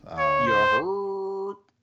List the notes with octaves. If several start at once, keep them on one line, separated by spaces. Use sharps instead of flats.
C#5
C5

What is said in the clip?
Um, You heard?